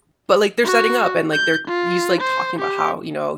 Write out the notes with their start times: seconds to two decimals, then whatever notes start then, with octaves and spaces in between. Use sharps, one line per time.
0.64 F#4
1.33 G6
1.68 F4
2.21 C5
2.60 G4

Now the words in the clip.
but like they're setting up and like they're he's like talking about how you know